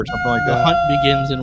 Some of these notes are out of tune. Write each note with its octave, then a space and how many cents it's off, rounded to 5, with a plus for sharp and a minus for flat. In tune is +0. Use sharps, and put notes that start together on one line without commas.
F5 +40
F5 -25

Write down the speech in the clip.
or something like the that. The hunt begins in